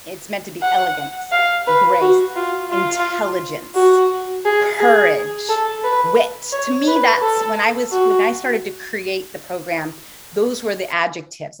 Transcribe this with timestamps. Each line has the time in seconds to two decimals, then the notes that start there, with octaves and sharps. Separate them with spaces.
0.62 F#5
1.32 F5
1.67 B4
2.01 F#4
2.36 F4
2.71 F4
3.75 F#4
4.45 G#4
4.80 G#4
5.49 A4
5.84 B4
6.52 C#5
6.88 B4
7.22 A4
7.92 F#4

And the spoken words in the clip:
It's meant to be elegant, grace, intelligence, courage, wit. To me, that's when I was, when I started to create the program, those were the adjectives.